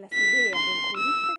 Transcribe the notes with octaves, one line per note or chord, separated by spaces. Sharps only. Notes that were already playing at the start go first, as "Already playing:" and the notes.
B6
C6
E6